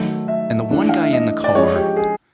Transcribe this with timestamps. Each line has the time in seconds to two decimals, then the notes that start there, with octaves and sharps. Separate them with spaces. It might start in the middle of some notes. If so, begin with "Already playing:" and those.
Already playing: D#3 F#3 A3
0.28 E5
0.70 E3 A3 D4
0.89 F5
1.01 E5
1.12 D#5
1.44 D5
1.55 F3 G#3 C#4 C#5
1.75 G4
1.96 G#4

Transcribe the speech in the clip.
And the one guy in the car